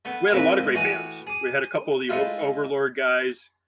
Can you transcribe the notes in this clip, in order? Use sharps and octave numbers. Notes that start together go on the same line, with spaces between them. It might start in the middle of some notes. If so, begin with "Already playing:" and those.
A3 B3
A#3 C4 E4 G#4 B4 E5
C#2
A2 E3 F#4 G5 G#5
G#4 D6
G#3 A3 E4 F4